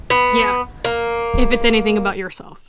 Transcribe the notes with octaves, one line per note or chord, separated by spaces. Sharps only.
B3
A#3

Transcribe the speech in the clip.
Yeah. If it's anything about yourself.